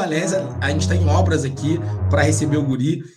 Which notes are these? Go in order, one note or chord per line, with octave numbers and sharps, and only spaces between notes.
E3
B2
F#2
G#2
G#2
F#2
G#2
B2